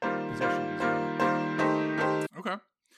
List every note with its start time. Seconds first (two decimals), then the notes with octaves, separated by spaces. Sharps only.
0.02 D#3 G3 A#3 F4 C5
0.41 D#3 G3 A#3 F4 C5
0.80 D#3 G3 A#3 F4 C5
1.20 D#3 G3 A#3 F4 C5
1.58 D#3 A3 D#4 G4 C5
1.98 D#3 A3 D#4 G4 C5